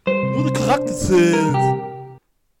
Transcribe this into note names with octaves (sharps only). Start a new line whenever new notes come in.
G3 C5
C3
C3
D4
D4
A#3
D4
G3
E3 A#4
C3
G4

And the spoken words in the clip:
Nur der Charakter zählt.